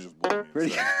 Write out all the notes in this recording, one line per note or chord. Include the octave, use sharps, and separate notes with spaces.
F#3
G#3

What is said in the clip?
just blow me. Pretty,